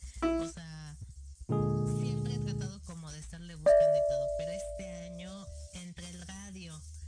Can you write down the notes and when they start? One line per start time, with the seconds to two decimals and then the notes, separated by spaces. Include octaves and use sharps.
0.22 E4
1.49 A#2 D3 G#3 G#4
3.66 D5 E5